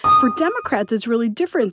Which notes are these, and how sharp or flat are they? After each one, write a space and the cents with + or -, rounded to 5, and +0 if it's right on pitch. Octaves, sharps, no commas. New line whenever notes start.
D#6 -15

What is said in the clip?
For Democrats, it's really different.